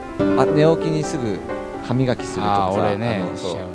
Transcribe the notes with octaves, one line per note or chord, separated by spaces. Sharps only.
G3 D4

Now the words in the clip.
あ寝起きにすぐ歯磨きするとかさねそね。